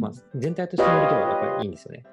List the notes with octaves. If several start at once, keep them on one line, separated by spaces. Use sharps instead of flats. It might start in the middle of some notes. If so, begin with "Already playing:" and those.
F4 G4 B4 C#5 D#5 F5